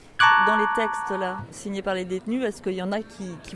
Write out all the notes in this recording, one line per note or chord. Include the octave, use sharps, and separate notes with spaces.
A5 A#5 C#6 D6 F#6 G#6